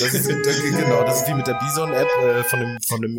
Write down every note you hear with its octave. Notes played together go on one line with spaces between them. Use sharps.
G#4
B4 E5 F5 B5
G5 D#6
B4 G#5
G#5 G6